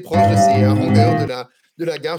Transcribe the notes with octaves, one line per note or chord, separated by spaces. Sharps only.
G2
G#2
G2
G#2
C3
G#2
A#2
D#3